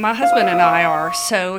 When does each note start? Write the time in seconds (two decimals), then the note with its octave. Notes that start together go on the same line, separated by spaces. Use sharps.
0.22 F5
0.32 D#6
0.43 E5
0.53 D#6
0.64 C#6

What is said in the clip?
my husband and I are. So